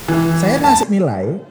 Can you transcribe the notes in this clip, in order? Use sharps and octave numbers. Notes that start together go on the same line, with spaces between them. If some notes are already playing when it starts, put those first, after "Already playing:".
E3
A5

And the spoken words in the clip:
Saya ngasih nilai,